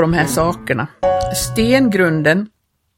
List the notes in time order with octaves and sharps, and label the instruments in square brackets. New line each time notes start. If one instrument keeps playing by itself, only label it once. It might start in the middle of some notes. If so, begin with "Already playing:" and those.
[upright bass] A2
C#3
B2
B2
A2
[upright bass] F#2 [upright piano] C#5 F#5
[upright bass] B2
B2
B2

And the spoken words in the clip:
de här sakerna. Stengrunden